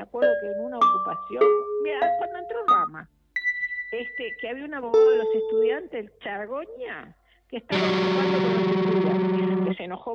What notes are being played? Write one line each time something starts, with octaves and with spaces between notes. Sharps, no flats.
D5
D6
G#4
F5
D#6
B6
A4
F#3 G3